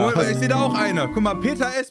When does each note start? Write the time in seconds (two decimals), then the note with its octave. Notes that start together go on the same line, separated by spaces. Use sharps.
0.21 C3 A#3 G4 D#5 B6
0.54 C#3 G3 B3 D#4 A5 C#6
0.77 D4 D#4 A5 B5 F#6 C7
1.11 G1
1.32 F#3 F4 C#6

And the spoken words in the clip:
Moment, Ich sehe da auch eine. Guck mal, Peter S.